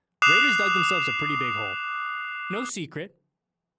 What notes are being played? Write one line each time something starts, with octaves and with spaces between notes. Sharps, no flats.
D6 D#6 F#6 C7 E7 F7